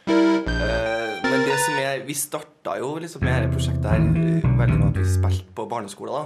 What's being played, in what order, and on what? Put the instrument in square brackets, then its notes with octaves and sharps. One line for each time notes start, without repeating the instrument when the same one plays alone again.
[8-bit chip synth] G3 E4 A#4
A#1 G6
G5
C4 A#4 A6
B4 A#5 A6
[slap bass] E2 C3
A1 D#2 E3
E3
B1 D3
A#1 D#2 C3
F#2